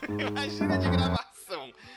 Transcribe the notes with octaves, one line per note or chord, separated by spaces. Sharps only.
G#2
G2
F#2
F2